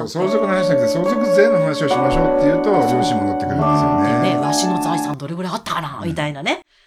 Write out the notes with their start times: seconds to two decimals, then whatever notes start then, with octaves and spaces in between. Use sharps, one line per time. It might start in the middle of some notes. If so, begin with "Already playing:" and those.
0.21 A3 D4 C#5
1.06 C#5
1.90 F#3 B3 D4 F#5
2.74 F#5
3.59 A3 D4
4.43 G#5
4.63 A5
4.85 G#5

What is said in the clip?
そう、相続の話じゃなくて、相続税の話をしましょうっていうと、両親も乗ってくるんですよね、ね。わしの財産どれぐらいあったかな、うんみたいなね。